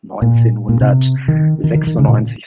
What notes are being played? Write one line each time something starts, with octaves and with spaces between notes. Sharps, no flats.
A#2
A#2
C3
D#3
D#3
D#3
D#3
C#3
A#2